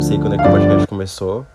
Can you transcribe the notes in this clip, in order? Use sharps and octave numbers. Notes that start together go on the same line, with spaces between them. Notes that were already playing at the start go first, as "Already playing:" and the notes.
Already playing: D2 D3 F3
F5
G1 G2 D3 F3 D5